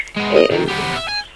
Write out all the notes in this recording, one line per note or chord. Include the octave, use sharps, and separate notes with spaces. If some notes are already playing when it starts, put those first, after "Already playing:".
G#3 B3
D#5
D#3 E3
B3 G4
E5
G#5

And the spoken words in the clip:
eh,